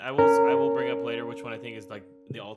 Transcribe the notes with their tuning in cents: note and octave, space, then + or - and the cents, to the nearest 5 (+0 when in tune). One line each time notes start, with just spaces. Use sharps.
C#4 +0 A#4 -20